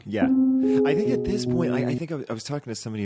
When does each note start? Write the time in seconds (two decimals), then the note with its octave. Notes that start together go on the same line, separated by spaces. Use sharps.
0.21 C4
0.63 G#4
1.05 B2
1.46 B2